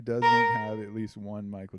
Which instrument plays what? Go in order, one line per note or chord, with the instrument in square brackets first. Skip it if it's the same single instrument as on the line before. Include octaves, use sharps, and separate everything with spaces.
[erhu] A#4